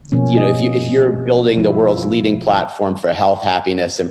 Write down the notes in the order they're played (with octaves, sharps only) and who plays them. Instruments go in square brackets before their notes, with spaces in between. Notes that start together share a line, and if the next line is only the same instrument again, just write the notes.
[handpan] B2 F3 A#3 C#4
D#5
F3 E4